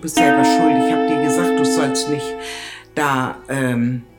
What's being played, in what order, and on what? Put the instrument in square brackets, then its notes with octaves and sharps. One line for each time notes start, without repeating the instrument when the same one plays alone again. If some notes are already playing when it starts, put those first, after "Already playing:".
[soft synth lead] C4 [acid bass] D#4 [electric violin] A4 [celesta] F5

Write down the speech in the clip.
bist selber schuld, ich habe dir gesagt, du sollst nicht da ähm,